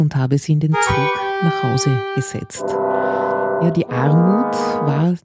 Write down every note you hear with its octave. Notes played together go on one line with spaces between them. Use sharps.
G#4 A#4
G4 B4 C#6
G4
G#1 G2 C3 B4
D#3 G#3 A#3 B3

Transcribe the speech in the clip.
und habe sie in den Zug nach Hause gesetzt. Ja, die Armut war